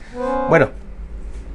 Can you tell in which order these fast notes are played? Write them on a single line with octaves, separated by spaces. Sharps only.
B3 B4 C5 C#4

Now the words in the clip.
Bueno,